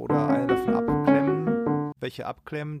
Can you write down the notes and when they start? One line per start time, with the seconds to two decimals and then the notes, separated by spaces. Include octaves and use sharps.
0.10 D3
0.29 C#4
0.49 F#4
0.68 A#3
0.88 D3
1.07 C#4
1.27 F#4
1.47 A#3
1.66 D3